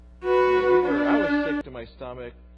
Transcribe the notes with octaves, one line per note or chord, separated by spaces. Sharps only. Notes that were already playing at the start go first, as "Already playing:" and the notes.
F#4 B4
D4